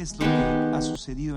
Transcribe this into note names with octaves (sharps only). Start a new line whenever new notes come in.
D#3 G#3 B3 G4